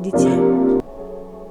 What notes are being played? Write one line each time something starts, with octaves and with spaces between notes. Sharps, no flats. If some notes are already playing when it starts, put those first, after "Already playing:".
C3 F3 A#3 D4 F4